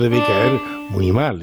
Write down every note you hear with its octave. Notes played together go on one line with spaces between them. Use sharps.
D4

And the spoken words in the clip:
debe caer muy mal.